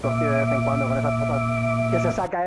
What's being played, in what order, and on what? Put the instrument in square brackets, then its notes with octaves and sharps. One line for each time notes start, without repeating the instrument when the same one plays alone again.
[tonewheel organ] A#2 E5 D6